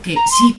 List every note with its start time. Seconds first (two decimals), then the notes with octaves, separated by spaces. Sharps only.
0.16 A#5
0.31 C6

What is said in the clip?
que sí